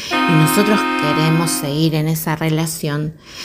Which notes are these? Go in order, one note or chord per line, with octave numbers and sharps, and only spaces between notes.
C4 D#4 F4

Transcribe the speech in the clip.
y nosotros queremos seguir en esa relación,